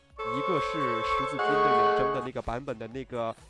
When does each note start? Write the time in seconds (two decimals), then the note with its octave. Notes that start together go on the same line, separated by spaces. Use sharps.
0.19 A4 C5 C#5 C#6
1.39 A3 G#4 D#5 F#5 C#6